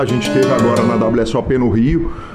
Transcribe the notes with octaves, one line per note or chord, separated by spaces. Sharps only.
G#3
D4
F#3
G#2
F#3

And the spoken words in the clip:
A gente teve agora na WSOP no Rio,